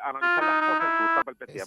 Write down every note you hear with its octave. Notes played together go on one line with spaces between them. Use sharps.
F4
D#4
D#4
E4